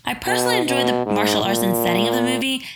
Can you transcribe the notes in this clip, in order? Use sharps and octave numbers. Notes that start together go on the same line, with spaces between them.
B2
B2
G#2
A#2